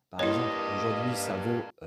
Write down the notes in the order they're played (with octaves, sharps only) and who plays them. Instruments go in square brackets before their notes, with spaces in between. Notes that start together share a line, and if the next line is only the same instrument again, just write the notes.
[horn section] A#3 [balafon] E4 C#5 [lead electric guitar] G4 B4 [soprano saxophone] D#5